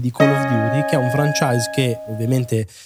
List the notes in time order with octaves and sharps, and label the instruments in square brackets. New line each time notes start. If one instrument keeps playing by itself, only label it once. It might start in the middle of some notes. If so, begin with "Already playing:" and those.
[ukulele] C#4 [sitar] D#5 [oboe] G#5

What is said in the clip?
di Call of Duty, che è un franchise che ovviamente